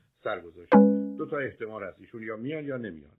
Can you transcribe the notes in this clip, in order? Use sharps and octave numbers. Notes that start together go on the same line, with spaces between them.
G#3 C#4 B4